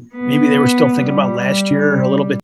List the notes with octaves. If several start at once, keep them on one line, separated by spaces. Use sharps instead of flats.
B3
G3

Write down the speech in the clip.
maybe they were still thinking about last year a little bit